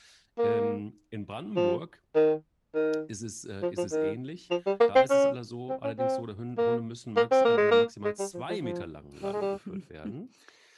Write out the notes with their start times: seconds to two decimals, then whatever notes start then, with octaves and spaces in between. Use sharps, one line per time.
0.39 A#3
1.56 F3
2.15 D#3
2.75 D#3
3.62 F3
3.77 F3
3.92 D#3
4.50 F3
4.66 G3
4.80 A#3
4.95 C4
5.10 C#4
5.69 C4
5.84 C#4
5.99 C4
6.58 A#3
7.16 A#3
7.31 C4
7.45 A#3
7.57 G#3
7.71 A#3
8.05 G#3
8.19 G3
8.34 F3
8.49 F3
8.63 F3
9.23 G3
9.33 G#3
9.41 G3